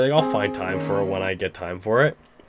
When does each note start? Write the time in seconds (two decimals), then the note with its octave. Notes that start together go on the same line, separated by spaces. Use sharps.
0.17 C4 G#4
0.62 D#3 A#3 C#4